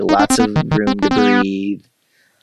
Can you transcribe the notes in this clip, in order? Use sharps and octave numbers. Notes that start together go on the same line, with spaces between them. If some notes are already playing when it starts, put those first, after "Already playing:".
D#4
D4
C4
B3
D#3
D#3
C4
D4
C4
B3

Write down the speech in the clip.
Lots of room to breathe.